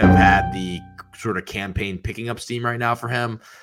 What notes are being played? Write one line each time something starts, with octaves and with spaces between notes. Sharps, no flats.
B1 F#2 G5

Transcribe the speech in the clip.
have had the sort of campaign picking up steam right now for him.